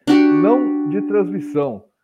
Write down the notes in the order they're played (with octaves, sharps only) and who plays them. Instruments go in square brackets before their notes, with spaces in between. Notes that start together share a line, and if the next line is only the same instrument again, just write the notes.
[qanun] D4 F#4 G4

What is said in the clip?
não de transmissão,